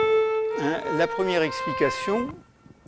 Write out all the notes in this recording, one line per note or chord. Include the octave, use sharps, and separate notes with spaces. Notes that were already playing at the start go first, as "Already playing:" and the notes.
Already playing: A4
A#4
A#4
C5